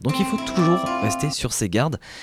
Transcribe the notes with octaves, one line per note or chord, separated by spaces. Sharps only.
C4
E4
D5
F4